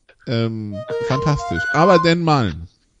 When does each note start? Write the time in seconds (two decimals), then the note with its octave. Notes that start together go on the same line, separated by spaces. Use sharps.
0.71 D#5
0.88 A#4
1.10 C6
1.38 F5
1.54 F#6
1.76 C6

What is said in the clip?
ähm, fantastisch. Aber Dan